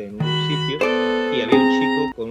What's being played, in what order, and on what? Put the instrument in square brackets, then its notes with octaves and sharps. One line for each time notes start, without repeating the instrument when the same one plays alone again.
[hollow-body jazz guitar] D#3 [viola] F#4 B5
[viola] B3 A4 [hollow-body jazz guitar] C5 D5
[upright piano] C4 [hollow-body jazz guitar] G#4 [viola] A#5